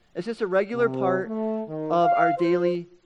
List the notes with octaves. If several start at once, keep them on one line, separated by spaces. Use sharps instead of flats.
C3
A3
D#3
F5
C5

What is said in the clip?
It's just a regular part of our daily